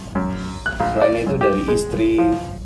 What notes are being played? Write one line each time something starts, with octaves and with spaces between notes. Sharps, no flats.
F#2
F#6
A#1
D5
F#2
G4
G#3
F3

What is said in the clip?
Selain itu dari istri